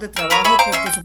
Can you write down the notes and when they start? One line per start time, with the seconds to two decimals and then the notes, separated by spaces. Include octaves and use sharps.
0.16 A#4 E6
0.30 A#4 B4 C#5 A#5
0.44 G#4 C#5 E5 B5
0.59 C5 F5 A#5 D6
0.72 C#4 E5 C6
0.86 G5